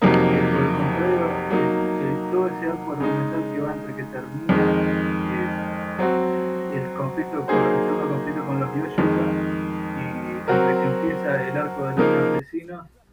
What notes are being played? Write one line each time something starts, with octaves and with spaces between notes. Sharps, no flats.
F2 C3 F#3 A#3 D#4
F#3 A#3 D#4
C#3 G#3 D#4
F2 D#3 G#3
F#3 C4 F#4
F#3 A#3 D#4 G#4 C5
F2 D#3 G#3
F#3 C4 F#4 A#4
C#3 F3 A#3 D#4 A#4